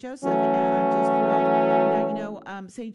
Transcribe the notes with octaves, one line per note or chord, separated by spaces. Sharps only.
E3 F#3 A3 C#4